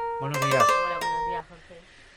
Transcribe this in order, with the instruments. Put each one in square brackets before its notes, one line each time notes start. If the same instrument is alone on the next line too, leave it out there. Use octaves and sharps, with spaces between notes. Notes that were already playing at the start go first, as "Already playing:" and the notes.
Already playing: [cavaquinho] A#4
C5
D5
C5
D5
C5
A#4